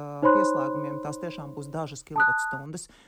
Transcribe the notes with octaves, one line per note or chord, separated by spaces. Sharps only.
D#4 C5 C#5 B5 C6 F#6
A5 D#6 F#6